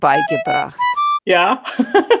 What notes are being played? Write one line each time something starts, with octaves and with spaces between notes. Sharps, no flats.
G#5
E5
F#5
B5
D6